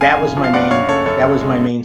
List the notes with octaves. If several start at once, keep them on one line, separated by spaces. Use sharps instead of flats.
F#2 F5 G#5
C#3
F3
F5
F#1 D5 F#5
F#2 C#5 F5
C#3 A4 C#5
F#2 A4 C#5
C#3
G#3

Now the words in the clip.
that was my main that was my main